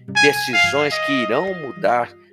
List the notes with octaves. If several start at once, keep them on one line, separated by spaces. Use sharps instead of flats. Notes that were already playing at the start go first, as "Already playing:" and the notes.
G#5
F5
D#5